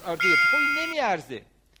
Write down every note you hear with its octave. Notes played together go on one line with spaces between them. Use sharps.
F6 C7 C#7 D#7 F7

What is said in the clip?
عرضه خب این نمیارزه.